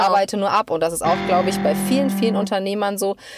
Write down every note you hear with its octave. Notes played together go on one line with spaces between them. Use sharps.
G3 F4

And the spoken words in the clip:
arbeite nur ab. Und das ist auch, glaube ich, bei vielen, vielen Unternehmern so,